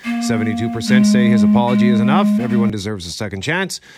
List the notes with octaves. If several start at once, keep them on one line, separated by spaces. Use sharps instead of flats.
A#3
G#3
G#3
A#3
G#3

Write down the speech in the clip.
72% say his apology is enough. Everyone deserves a second chance.